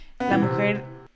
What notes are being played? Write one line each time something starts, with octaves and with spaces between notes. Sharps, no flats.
B3
E3
C3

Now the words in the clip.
La mujer,